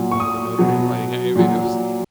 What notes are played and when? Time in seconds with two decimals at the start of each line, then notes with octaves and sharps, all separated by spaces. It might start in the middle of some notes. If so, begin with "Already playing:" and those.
Already playing: A#2 F#3
0.12 C#6
0.20 D#6
0.59 B2 F#3
1.36 A#2 F#3